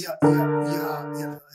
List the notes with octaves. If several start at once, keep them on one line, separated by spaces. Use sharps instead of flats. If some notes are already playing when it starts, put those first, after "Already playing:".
D3 A#4